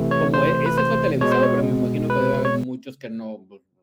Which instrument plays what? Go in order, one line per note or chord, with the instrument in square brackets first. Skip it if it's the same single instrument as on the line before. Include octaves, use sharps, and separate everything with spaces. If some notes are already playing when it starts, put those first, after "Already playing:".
Already playing: [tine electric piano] C3 E3 A3
C#5
C5
B4
C5
B2 G#3 C#5
C5
C#5
B4
C#5